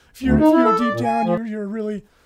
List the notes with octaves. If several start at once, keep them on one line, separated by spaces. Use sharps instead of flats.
D2
D#4
E4
A4
D5
A#2
G#5
F3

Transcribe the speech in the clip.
If you're if you know deep down you're you're really